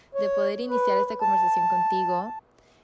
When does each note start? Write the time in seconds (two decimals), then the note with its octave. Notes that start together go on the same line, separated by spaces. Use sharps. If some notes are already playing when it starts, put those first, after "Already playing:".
0.15 C#5
0.70 B4
1.21 A5